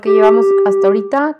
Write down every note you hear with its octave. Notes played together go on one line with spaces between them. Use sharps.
G4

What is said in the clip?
que llevamos hasta ahorita,